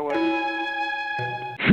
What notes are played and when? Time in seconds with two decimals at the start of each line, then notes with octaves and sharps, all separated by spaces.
0.10 E4 C#5 G#5
1.19 B2